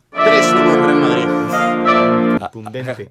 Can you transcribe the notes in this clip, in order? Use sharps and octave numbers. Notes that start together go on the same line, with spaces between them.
D3 F3 A#3 D4 D5 E5
F3 A#3 D4 D#5 F5
D5 E5